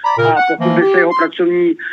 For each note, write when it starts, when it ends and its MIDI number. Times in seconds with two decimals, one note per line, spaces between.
0.04 0.17 74
0.04 0.17 82
0.04 0.17 83
0.18 0.29 46
0.18 0.29 49
0.18 0.29 70
0.37 0.51 78
0.60 0.78 52
0.60 0.78 53
0.60 0.78 57
0.60 0.78 58
0.81 1.02 67
1.10 1.25 84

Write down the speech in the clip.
a pokud by se jeho pracovní,